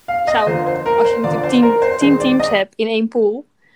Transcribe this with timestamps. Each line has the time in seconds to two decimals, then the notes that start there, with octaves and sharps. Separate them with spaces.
0.08 F5
0.27 D#5
0.46 D3 F3 A#3 C5
0.66 C5
0.86 A#4
1.05 C5
1.24 D3 F3 A#3 D5
1.38 D5
1.43 C5
1.62 A#4
1.82 C5
2.01 D#3 G#3 C4 C5
2.20 D5
2.39 D#5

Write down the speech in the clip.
zou, als je natuurlijk tien, tien teams hebt in één pool,